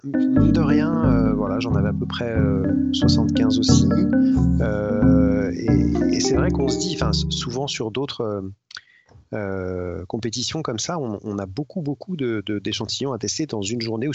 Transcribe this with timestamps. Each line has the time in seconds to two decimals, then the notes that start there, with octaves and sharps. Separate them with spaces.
0.14 C4 D#4
0.36 G#1 G#2 D#3 G3 A#3 D4
0.70 A#3 D4
0.93 A#3
1.03 G#1 G#2 D#3 G3 C4
1.26 A#3
1.47 C4
1.70 F2 C3 D#3 G3
2.35 F2 C3 D#3 G3 C4
2.64 D4
2.69 C4
3.02 F2 C3 D#3 G3 A#3 D4
3.35 C4
3.69 F2 C3 D#3 G3 A#3 D4
3.91 A#3 D4
4.13 C4
4.36 D2 C3 F3
4.89 A#3
5.01 D2 C3 F3 C4
5.68 D2 C3 F3 A#3 D4
5.95 F4
6.01 C4 D#4
6.25 G4
6.34 D2 C3 F3 D4 F4
6.60 G#4
6.68 D#4 G4
7.01 D2 D3 F3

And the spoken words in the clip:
Mine de rien, voilà, j'en avais à peu près 75 aussi. et, c'est vrai qu'on se dit, enfin, souvent sur d'autres compétitions comme ça, on, a beaucoup, beaucoup d'échantillons de, à tester dans une journée ou